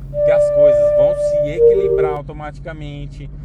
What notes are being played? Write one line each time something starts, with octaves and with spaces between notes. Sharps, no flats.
D5
A#4
G4